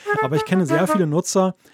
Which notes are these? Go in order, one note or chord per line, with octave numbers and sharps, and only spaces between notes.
G#4
A4
A4
F#4
E4
D#4